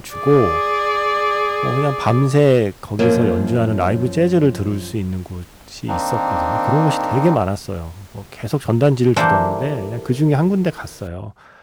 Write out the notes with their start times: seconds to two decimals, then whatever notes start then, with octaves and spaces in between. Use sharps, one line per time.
0.14 G#4 D5
2.99 F#2 F3 A#3
5.88 D#3 A#3 C4 D4 D#4
9.16 E3 A#3 D4 G4 A4 C5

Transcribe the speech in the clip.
주고 어, 그냥 밤새 거기서 연주하는 라이브 재즈를 들을 수 있는 곳이 있었거든요. 그런 곳이 되게 많았어요. 뭐 계속 전단지를 주던데 그냥 그 중에 한 군데 갔어요.